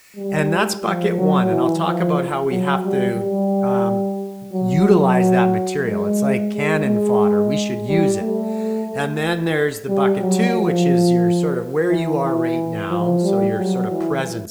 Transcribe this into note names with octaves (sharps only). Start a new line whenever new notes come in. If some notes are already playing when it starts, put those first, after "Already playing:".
G3
F3
F#3
E3
F3
F#3
G3
G3
F#3
F#3
G#3
G#3
G#3
G3
A3
G3
F#3
F3
E3
E3
F3
G3
F#3
E3